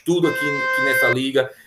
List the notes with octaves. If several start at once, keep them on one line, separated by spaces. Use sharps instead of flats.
C5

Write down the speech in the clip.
tudo aqui, aqui nessa liga.